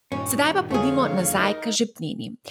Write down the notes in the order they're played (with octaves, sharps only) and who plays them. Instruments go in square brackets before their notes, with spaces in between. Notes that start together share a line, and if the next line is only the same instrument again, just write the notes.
[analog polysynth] G2 A#2 D#3 [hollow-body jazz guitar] C#4
[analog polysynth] F2 D3 D#3 [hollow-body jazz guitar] A3 G#4 [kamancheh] C#5 F5
[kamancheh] D#4 A#4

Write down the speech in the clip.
Sedaj pa podimo nazaj k žepnini.